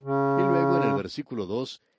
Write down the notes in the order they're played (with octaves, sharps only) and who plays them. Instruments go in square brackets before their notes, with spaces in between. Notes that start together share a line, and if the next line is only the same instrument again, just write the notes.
[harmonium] C#3